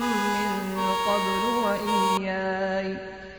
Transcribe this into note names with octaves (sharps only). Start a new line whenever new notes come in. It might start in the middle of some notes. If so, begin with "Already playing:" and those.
Already playing: G#4 B4
A#4 C#5
A#4 C#5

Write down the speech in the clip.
من قبل وإياي